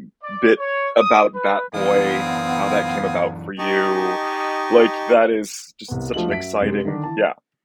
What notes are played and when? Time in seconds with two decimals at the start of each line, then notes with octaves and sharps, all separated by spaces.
0.23 D5
0.57 C#5
0.99 D#6
1.34 B4
1.74 F#2 E3 B3 C4 D4 F5 G#5 D#6
3.58 D#4 G4 D#5 G#5 A5 C#6
5.88 C2 B3
6.14 F3 A3 D4 F#4 D#5 F#7
6.28 F#2 F#3 E5 B6 D7
6.61 F#2 C3 G3 G#3
6.85 D3 D#3 D4
7.04 E3 A5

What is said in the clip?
bit about Bat Boy, how that came about for you? Like that is just such an exciting, yeah.